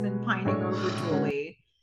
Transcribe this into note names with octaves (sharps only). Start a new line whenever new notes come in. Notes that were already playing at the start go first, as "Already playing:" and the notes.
Already playing: B2 G#3 B3
A2 G#3 D4 A4 C#5
D3 G#3 C#4 F#4